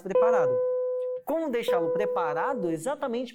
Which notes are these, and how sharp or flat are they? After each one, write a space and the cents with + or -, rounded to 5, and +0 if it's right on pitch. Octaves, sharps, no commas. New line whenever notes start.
B4 +35
B4 +15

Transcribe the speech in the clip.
preparado. Como deixá-lo preparado exatamente